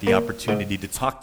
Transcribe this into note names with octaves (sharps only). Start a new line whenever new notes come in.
A#3
G#2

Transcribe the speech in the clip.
the opportunity to talk